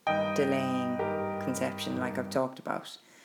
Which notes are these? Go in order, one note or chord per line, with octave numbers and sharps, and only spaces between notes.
G2 D#3 D#5 G5
G2 D#3 G4 A#4
G2 D#3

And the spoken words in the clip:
delaying conception, like I've talked about.